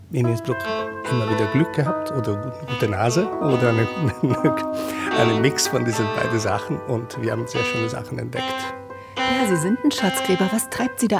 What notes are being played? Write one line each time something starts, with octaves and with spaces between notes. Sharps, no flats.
E4
C5
A3
C5
A3 B4
A4 B4
B4
D#4
B3
A3
F#4
E4
D#4
B3 C4
D#4
C4
D#4
A3 F#4 G4
F#4
G4
A3 A4
C5
B4
B4
C5
B4
B3
C4 C5
C5
B4
C5
C4 B4
C5
B4
C5
B4
C4 C5
C5
B4
C5